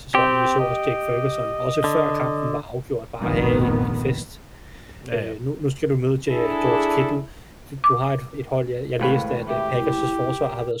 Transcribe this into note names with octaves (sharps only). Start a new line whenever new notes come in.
C4 G4
D#5
D3
F1 A#1 G2 A#2 D#3 B3
D4 E4 G#4 A4
D6
G#1 A2 B4 F5
G4 E5
E4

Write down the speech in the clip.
sæsonen. Vi så også Jake Ferguson, også før kampen var afgjort, bare have en, en fest. Ja. Øh, nu, nu skal du møde George Kittle. Du, du har et, et hold, jeg, jeg læste, at øh, Packers' forsvar har været